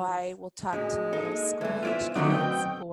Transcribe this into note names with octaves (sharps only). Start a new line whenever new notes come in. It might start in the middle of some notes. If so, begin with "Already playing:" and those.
A2 G#3 D4 F#4 G#4
A#3 D#4 A4 D#5
D2 G2 E3 G#6
B3 D#4 F4 C5 D5 E5
F#2 D3 D#3 F#3 A3 C4
B2 G5 D#6 E6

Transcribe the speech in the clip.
i will talk to middle school age kids who